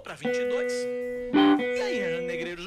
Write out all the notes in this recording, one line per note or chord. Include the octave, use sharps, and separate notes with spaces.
B3
D4 G4 G5 C6
B3